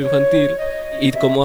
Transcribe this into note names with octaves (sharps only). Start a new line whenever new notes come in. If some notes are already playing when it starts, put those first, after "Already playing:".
C#5
D#5
E5